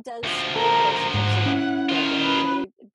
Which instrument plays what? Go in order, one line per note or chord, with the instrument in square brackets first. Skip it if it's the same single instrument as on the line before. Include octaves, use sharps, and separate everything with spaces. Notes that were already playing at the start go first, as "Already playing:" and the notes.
[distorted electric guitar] D2 F3
[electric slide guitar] A4 [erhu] A#4
[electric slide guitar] G#2 [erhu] F#5
[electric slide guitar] C#4 E4
[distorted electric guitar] D#3 F4
[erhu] B4